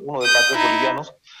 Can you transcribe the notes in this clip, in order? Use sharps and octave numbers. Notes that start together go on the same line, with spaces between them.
D#6 G6
D#4 E4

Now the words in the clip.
uno de cada tres bolivianos,